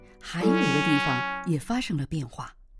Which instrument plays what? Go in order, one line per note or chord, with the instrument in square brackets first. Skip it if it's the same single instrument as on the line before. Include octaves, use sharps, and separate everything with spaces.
[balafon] F#3 E4 A4 [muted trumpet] C#4